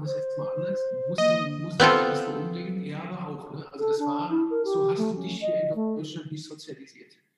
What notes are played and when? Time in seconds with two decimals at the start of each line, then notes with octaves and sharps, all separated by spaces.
0.05 C5
1.18 A#3 D#5
1.80 B3 C4 F4 A4
3.79 A4
3.98 D4
4.30 E4
4.50 A#4
4.65 G4
4.97 A3
5.16 C#4
5.41 D#5
5.75 A3